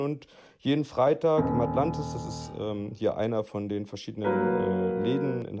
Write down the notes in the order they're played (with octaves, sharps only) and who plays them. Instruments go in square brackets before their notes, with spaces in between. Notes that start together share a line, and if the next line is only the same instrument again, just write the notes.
[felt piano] D#1
[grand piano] F#3 A#3 A#4 B4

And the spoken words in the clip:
Und jeden Freitag im Atlantis, das ist ähm, hier einer von den verschiedenen äh, Läden in